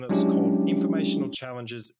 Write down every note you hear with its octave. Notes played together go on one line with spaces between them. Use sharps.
F#3 G#3 C#4 D4 E4 G4